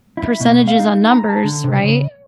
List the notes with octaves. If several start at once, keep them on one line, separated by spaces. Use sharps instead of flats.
E4
B2
F5
D#4
A#5
A5
D3
C3
C#3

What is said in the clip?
percentages on numbers, right?